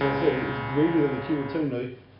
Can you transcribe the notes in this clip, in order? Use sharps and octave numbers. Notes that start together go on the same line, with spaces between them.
C#2 C#3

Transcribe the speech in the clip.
say is greater than the kiyum returner